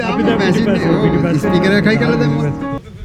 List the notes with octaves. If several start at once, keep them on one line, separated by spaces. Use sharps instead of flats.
G#4
G#1 G#2 F3 G#3 C#4 G4
G4
G4
G#1 G#2 F3 G#3 C#4 G4
G#4
G#1 G#2 F3 G#3 C#4 C#5
G2 D#3 A#3 C#4
C#4 C#5